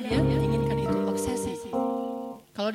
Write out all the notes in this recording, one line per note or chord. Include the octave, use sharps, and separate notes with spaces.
C#2 G#2 C3 A#4
G2 E5
A#3 C4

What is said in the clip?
dia inginkan itu, obsesi. Kalau